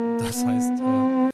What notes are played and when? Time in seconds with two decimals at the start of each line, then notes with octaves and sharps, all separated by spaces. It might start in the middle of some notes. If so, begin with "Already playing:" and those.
Already playing: A#3
0.34 B3
0.82 C4